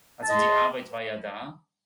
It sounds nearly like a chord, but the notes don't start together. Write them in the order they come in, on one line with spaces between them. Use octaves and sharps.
A5 D#5 C6 G#4